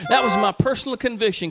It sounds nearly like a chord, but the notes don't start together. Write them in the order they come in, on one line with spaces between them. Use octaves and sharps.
F5 C5 G4